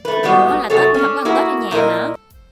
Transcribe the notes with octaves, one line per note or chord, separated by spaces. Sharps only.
A3 B4
A2 G3 G#3 B3 F#4
C3 F#3 G#4 A4 C#5
C#4 D4
A#3 E4 F#4 G#4
A#2 E4 A#4 D#5